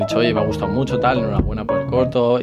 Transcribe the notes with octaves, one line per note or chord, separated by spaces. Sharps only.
E5
E3 D#5
E5
D#2
C#5
D#2 A#4
G#3 A#4
C#2
B4
C#2
F#3 C#5
G#1
A#3
C#3 C#5
E1
D#5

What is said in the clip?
dicho, oye, me ha gustado mucho, tal, enhorabuena por el corto,